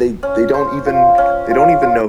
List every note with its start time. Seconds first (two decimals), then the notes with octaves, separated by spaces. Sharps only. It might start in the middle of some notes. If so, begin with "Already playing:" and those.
0.23 C#4
0.54 C5
0.86 F4
1.18 C#4
1.50 F4
1.82 F4